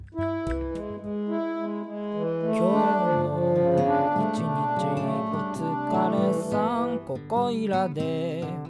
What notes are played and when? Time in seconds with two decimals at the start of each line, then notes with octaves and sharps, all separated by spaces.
0.14 E4
0.43 E3
0.71 G#3
1.00 G#3
1.28 E4
1.57 G#3
1.86 G#3
2.14 E3
2.43 A3
2.72 D4
3.00 F3
3.29 F3
3.57 C#3
3.86 D4
4.14 A3
4.43 D4
4.71 C#3
5.01 A3
5.29 D4
5.58 D4
5.87 A3
6.15 E3
6.44 E3
6.71 E3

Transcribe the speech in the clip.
今日も一日お疲れさん。ここいらで